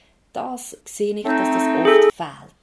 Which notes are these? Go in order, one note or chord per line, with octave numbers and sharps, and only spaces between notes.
A3 C4 D#4
G#4 A4